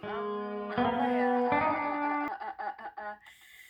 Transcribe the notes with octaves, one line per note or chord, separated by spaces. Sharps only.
G#3
B3
A#3
B3
D4
D#4
D4